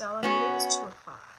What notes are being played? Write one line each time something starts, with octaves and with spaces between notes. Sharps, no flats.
B3 C#4 F#4